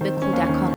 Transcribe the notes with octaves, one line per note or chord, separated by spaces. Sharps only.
D#3 C4
D#3 C#4
D#2
C#4
D#3